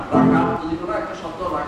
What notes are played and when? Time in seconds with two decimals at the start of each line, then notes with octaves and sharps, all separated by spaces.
0.13 F2 C3 E3 A3